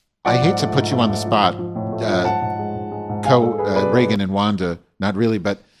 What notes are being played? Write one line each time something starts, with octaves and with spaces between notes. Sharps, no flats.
F3 D5 F#5
G#2
A3
G#2
A3
G#2
F3
F3
F3
A2
A3
F3
G#2 F#5 A5
G#2
G#3
G#2
G#3
G#2
G#3 F5 G#5
G#3 A4
G#3 G#4 B4
B2 B4 D5
B2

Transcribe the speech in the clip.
I hate to put you on the spot, uh, Co uh, Reagan and Wanda, not really, but